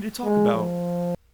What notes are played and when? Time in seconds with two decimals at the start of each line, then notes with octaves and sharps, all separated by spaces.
0.23 G#3
0.52 F3